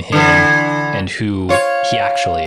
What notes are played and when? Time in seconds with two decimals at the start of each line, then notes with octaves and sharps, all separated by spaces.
0.12 D3 E3
1.49 F4 C#5